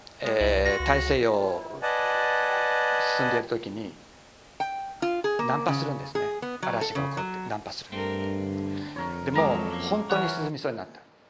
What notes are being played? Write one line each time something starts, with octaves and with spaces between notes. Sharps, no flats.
G#3
C2 E4
F#4 A#6
C#2
B4 D5 D#5 F#5 G#5 A5
G5
F4
G#4
A#3
C#3
G#4
B3
F#3
A4
C#3
F#3
G2 A3 C4 D4 A#4
D3
F2 A#4 C#5
F#3 G#3 A3 A4 C#5 A#5 D6
F#2 A#3
E3 C#4 C#5 F#5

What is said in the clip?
えー、大西洋を進んでいる時に難破するんですね。嵐が起こって難破する。でも本当に沈みそうになった。